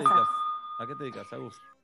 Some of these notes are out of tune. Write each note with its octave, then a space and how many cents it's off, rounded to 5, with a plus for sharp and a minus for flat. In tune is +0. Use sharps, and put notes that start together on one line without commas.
D#6 -25